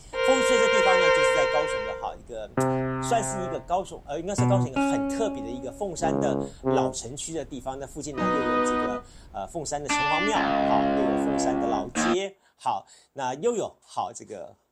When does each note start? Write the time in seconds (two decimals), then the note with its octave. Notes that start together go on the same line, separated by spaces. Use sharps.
0.15 A#4 C5
2.57 C3
4.38 B2
4.76 C#4
6.01 C#2
6.65 C3
8.18 F#3 B3 D#4 B4 D#5
9.91 D4
10.36 C#2
11.96 D#2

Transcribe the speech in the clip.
凤仪书院这地方呢，就是在高雄的哈一个算是一个高雄呃，应该是高雄一个很特别的一个凤山的老城区的地方。那附近呢又有这个呃凤山的城隍庙，好，又有凤山的老街，好，那又有好这个。